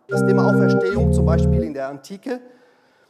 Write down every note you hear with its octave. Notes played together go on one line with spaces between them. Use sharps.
C3 G3 C4 A#4
A#4
D#2 C#3 F3